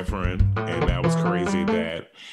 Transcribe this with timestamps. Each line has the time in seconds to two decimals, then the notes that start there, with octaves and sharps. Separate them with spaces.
0.08 G2
0.24 G2
0.39 G2
0.56 A2
0.72 A#2
0.81 D3
0.88 C3
1.04 E3
1.25 F3
1.46 G3
1.67 A3